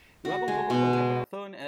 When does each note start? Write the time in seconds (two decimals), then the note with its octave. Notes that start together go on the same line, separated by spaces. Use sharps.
0.25 F#4
0.48 G#3
0.70 B2
0.93 G#3